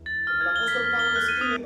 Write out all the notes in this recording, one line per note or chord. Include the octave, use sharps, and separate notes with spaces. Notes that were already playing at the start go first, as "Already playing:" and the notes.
A6
F6
G#6
G7
B6
F6
G7
F#6
D#7
D#6